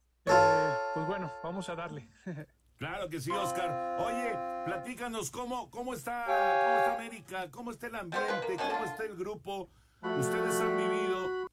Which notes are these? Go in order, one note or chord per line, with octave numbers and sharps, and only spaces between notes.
F4 A4 C#5
C4 F4 B5 C6
G4 C#5 F5 G5 G#5
G3 B3 C5
F4 B4
A#3
B2 D#3 C#4
D3 F4
F3 G3 A3 F#4 B5 F#6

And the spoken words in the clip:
eh, pues bueno, vamos a darle. Claro que sí, Oscar. Oye, platícanos cómo, cómo está, cómo está América, cómo está el ambiente, cómo está el grupo. Ustedes han vivido